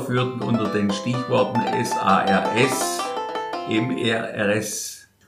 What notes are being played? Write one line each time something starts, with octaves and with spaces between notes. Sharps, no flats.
C4
F3
E5
E3 D5
E3 C5
B3 D5
D4 G5
A5
E3
G5
A5
E3
A5
E3 G5
G5
E3
A4
G3
G4
E4
C4 F4
G4
E3
A4
E3
A4
C4 F4
F3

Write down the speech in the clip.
führten unter den Stichworten SARS, MRS